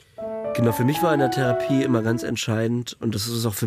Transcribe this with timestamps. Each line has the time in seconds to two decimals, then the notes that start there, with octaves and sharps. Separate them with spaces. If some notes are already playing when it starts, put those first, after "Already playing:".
0.18 A3 E5
0.44 D5
0.57 C#4
0.69 A5
0.94 E4 G#5
1.19 F#5
1.32 F#4
1.45 E5
1.70 E4